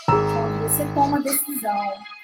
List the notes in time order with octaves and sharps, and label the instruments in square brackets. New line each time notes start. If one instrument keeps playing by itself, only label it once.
[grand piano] G#1 E6 [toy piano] G#4 A#5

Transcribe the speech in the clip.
E quando você toma a decisão,